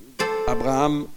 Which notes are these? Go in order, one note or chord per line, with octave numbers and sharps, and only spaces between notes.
A4 C5 D5